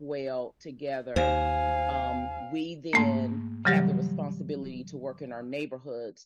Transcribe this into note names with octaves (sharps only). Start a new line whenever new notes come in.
D#2 C5 F5 G#5
G#2 A3 A#3
C#3 E3 F#3 G3 G4